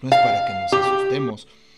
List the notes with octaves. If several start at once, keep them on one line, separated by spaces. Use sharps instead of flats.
F5
G4